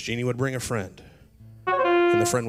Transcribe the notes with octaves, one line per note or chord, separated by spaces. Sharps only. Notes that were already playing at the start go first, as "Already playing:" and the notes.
F#4
C#5
C5
F4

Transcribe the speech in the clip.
Jeannie would bring a friend, and the friend